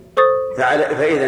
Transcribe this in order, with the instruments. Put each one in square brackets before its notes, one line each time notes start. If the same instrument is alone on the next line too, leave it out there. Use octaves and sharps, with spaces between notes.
[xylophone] A4 C5 C#6 D#6 A6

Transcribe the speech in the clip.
فإذا